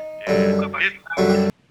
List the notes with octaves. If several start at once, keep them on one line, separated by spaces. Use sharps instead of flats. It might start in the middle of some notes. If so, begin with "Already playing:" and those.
Already playing: D#4
F#2 D3 G3
F#2 D3 G3 F#4
G4